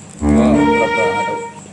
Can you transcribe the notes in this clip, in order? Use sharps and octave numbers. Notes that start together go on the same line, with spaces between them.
D2
A#4